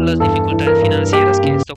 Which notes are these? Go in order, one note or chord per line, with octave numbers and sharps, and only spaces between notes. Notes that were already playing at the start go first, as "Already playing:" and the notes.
Already playing: E2
G2 A4
E3
A#4
G2
A#3 G4
C#3